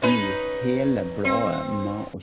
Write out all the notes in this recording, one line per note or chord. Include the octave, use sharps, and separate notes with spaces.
C#4 D#4 B4
C4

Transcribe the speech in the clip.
du hele bladet med å